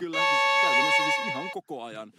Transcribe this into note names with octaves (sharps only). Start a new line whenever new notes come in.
C#5 A5